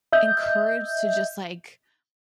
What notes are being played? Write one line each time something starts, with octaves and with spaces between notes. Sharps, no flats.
D#5 E5 G6